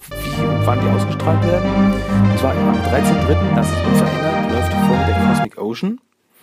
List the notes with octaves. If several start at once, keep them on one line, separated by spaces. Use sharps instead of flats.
G1 D5
G2 D#3 A#3
G#1
G#2 G3 C4
G#1
G#2 G3 C4
G#1 D5
G#2 G3 C4
G#1
G#2 G3 C4
C5
F2 D5
D#3 G3 A#3
F2 G5
F5
D#3 G3 A#3 D#5
D5 F5
F2 D5
D#3 G3 A#3
F2 D#5
D5
D#3 G3 A#3 C5 D#5
F2 D#5 G5
D#3 G3 A#3
F2 D#5 G5
D#3 G3 A#3
A#5
F2 F5 G#5
D#3 G3 A#3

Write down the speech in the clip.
wie und wann die ausgestrahlt werden. Und zwar am 13.3., das ist unverändert, läuft die Folge der Cosmic Ocean.